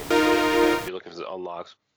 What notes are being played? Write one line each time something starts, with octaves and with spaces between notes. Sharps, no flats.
D#4 F4 A#4